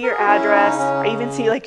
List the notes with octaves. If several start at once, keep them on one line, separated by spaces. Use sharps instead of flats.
A#4
G#4
F#4
C#4 E4
D#4
C#3
C#4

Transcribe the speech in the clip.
your address. I even see like